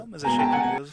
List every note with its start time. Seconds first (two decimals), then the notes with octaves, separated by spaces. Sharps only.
0.24 B2 G#3 B3 G#5 A#5
0.38 G5 A5
0.52 F#5 G#5